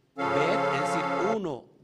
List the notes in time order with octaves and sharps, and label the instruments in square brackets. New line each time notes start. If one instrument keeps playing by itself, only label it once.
[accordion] C#3 F3 C#4 A4 F5